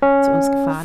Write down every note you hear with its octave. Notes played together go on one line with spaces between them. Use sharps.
C#4